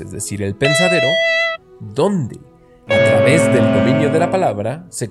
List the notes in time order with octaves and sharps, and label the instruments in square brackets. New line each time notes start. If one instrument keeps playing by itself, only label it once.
[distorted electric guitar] E5
[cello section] A2 C3 [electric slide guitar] C#5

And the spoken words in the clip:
es decir, el pensadero, donde, a través del dominio de la palabra, se